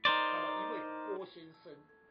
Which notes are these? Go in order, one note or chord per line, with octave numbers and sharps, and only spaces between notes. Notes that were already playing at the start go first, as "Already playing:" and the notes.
D#4 A#4 C5 D5